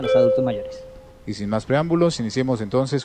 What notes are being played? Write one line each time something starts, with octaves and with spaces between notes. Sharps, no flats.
A4 C5 D7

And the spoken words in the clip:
los adultos mayores. Y sin más preámbulos, iniciemos entonces